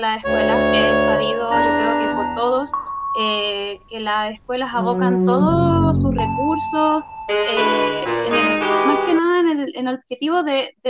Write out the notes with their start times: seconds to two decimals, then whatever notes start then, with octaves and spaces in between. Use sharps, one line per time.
0.24 D2 C#5
1.51 E2 D4 A#5
2.74 C#6
4.75 F#3
5.43 F#1
6.19 A5
7.29 G#3
7.57 D3 E3 F#4 B4
8.06 A#2
8.31 G#3 D#4
8.61 E3 G#3 F#4 G4